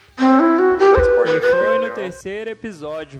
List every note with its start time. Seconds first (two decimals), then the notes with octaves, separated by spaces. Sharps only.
0.19 C4
0.40 E4
0.59 F#4
0.79 G4
0.95 C5
0.99 B4
1.26 B4
1.42 B4
1.53 C5